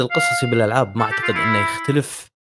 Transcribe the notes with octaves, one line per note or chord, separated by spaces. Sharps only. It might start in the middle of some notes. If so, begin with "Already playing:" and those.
F5
A4
G4
F4
E4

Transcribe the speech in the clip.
القصصي بالألعاب ما أعتقد إنه يختلف